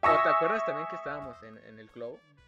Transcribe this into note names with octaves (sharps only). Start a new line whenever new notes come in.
E5 G#5 C#6 D#6 E6 A#6